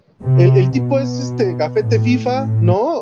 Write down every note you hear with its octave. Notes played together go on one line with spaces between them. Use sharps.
C3
B2
A2
A2